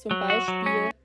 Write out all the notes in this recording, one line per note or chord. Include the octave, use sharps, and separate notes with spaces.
F#3
F#4
F#3
C#4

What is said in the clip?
zum Beispiel